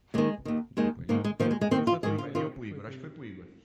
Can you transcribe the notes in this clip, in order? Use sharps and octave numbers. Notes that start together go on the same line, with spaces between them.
D#2 D#3 G#3
D#2 D#3
D#2 D#3 G#3
G#2 D#3 A#3
G#3
D#2 D#3 F3
G#3
G#3
D#2 D#3 C4
F4
G#2 D#3 G#4
F4
D#3 F4